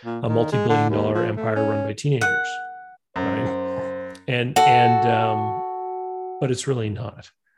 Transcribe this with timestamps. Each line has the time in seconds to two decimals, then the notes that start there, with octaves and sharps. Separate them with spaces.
0.05 A#2
0.28 D#3
0.52 G#3
0.69 D3
0.90 D#2
1.14 F3
1.37 A3
1.56 C#4
2.21 F#5
3.16 F#2 C5
4.56 F#4 A4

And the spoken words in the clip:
a multi-billion dollar empire run by teenagers right? And and um but it's really not.